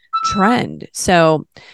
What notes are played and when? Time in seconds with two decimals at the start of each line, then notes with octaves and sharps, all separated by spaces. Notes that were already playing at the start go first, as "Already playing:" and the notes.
0.13 E6
0.23 E6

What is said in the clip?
trend. So,